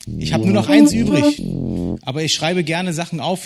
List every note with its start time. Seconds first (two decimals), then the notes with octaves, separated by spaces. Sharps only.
0.06 D#1
0.34 A2
0.68 D4
0.91 F#1
1.10 D4
1.38 F1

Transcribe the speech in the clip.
Ich habe nur noch eins übrig, aber ich schreibe gerne Sachen auf.